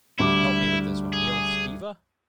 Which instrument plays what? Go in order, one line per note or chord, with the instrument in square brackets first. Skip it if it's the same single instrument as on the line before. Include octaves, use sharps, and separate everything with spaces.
[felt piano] D2 G3 D6 [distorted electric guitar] E4
[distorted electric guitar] G#4